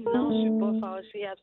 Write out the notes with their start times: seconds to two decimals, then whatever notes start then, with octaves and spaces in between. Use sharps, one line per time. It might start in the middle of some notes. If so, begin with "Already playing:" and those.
0.06 A#4
0.14 B3
0.22 D4
0.30 A3